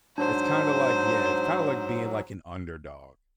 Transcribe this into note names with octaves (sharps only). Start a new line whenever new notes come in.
G#2 F#3 D4 C5